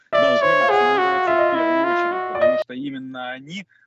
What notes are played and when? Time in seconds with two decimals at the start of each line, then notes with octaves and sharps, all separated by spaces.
0.13 D5 E5
0.42 C5 C#5
0.61 F5
0.70 G#4 F#5
0.98 F#4
1.27 F4 E5
1.39 D#5
1.49 E5
1.55 E4
1.84 F4
2.12 F#4
2.35 D5
2.41 D#5